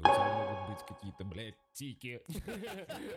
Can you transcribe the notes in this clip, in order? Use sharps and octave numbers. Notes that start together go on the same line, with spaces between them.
C#5 G#5